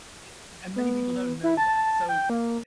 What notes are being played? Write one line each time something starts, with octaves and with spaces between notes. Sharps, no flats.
B3
E4
A5
G5
A#3